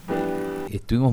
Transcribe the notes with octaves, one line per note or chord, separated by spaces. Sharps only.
F2 E3 G3 B3 D4